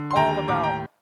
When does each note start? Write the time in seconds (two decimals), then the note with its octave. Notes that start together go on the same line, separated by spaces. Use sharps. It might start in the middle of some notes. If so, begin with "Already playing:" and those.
Already playing: D3
0.11 C6
0.16 D#2 G5 A#5
0.48 A2 A#5 D6
0.63 G5 A#5